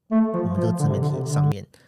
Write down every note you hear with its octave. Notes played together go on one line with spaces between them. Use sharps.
A3
F3
F3
D3
C3
D3
C3
D3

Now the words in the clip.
我们这个自媒体上面，